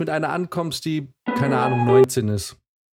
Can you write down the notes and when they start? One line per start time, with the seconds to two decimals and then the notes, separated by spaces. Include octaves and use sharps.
1.28 B3
1.45 D2
1.63 G#5
1.89 G4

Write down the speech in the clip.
mit einer ankommst, die, keine Ahnung, 19 ist.